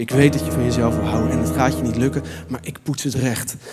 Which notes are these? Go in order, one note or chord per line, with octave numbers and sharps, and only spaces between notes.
E2 D#3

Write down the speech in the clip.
Ik weet dat je van jezelf wil houden. En het gaat je niet lukken, maar ik poets het recht.